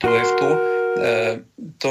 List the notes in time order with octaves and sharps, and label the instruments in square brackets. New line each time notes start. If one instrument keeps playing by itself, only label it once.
[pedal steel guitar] F#4 C6 [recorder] A#4